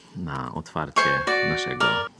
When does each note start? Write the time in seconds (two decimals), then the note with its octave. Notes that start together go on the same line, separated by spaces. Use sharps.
0.96 C5 G#5 C#6
1.27 F#4 D5
1.80 A#4 D5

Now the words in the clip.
na otwarcie naszego